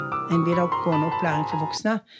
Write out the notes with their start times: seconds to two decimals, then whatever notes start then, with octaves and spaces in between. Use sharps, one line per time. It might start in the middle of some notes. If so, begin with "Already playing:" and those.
Already playing: C3 E3 G3 D#6 F6
0.12 D6 E6
0.32 C#6 D#6
0.52 B5 C#6
0.72 A#5 C6
0.92 A5 B5
1.12 A5 B5
1.24 A5
1.32 G#5 A#5
1.52 G#5 A#5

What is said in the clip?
en videregående opplæring for voksne.